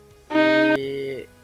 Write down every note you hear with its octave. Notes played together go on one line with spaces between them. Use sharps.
D#4